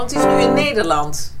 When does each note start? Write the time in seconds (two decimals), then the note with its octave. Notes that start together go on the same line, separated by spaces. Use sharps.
0.16 D3
0.19 C4
0.23 G3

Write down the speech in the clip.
Het is nu in Nederland.